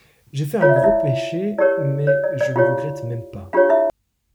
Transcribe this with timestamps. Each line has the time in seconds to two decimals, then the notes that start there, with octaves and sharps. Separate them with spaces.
0.61 F4 C#5 F5
0.69 E5
0.76 D5
0.84 E4 E5
1.58 E4 G4 A#4 C#5 D5
2.07 C#5
2.24 D5
2.41 D5
2.56 E4 F4 G4 C#5 F5
3.53 D4 F4 G4 C#5 F5
3.69 E4 E5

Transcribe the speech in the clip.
J'ai fait un gros péché, mais je le regrette même pas.